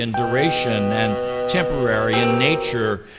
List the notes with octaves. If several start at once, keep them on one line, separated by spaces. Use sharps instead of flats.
B2 G5
C4 F#4 G4 A#4